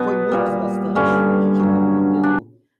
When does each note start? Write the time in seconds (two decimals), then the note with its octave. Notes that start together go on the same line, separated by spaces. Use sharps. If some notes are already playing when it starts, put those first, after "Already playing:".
Already playing: B2 F#3 B3
0.32 A#2 G3
0.95 G2 D3 G3 C#4
1.59 G2 F#3
2.23 D4